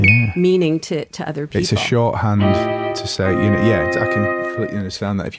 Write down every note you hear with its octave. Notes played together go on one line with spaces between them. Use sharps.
C#7 D#7
A2 E4 F4 G4 D#5
C4 F4 D#5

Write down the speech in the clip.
Yeah. meaning to, to other people. It's a shorthand to say, you know, yeah, I can completely understand that. If